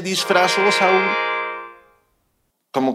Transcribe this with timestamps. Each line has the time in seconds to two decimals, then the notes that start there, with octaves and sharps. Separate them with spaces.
0.19 G#3 F4 G#4 A#4 C5 D6